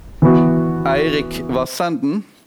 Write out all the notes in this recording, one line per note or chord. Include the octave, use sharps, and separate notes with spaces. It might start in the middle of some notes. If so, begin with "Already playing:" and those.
E3 B3 F#4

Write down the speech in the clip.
Eirik Vassenden,